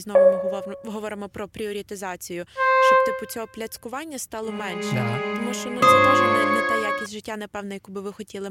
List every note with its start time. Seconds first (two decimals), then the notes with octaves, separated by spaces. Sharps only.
0.15 C#5
2.58 C5
4.44 G3 G#3 G#4
5.82 G#2 D4 F4 C5 C#5 D#6